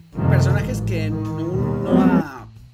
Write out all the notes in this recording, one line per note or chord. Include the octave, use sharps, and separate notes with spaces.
F#2 C3 D#3 F3 G3 A3
A1 G#2
D#3
D#2 B2 D#3
F3 F#3 G#3 B3 C4